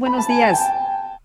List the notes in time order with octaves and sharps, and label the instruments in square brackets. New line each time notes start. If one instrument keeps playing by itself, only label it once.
[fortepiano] B5
A5
G#5
A5
G5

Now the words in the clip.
Buenos días.